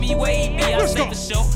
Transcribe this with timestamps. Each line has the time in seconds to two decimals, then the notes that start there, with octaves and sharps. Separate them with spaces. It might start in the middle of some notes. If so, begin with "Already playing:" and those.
Already playing: B1
0.09 D3 D5
0.26 D5
0.35 D2
0.59 D2 D5
0.76 D5
0.85 F#3